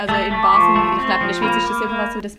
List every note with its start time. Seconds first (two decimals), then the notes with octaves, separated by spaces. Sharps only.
0.09 A3 A5
0.31 A3 A5
0.43 D6
0.53 F3 C#6
0.76 A3
0.98 C4
1.21 F3
1.42 A#3 B5
1.64 A#3
1.87 A#3